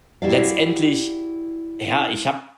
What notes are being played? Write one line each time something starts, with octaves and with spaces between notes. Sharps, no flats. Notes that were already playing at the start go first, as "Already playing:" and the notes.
E4 F#4 G4 D5 F5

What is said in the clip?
letztendlich, ja, ich habe